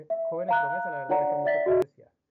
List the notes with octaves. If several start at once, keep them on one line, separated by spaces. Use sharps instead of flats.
E5
F5 A#5 F#6
D4 F4 C#5 D5 F#5 A#5
D5 E5 A6 B6
F#4 D#5 E5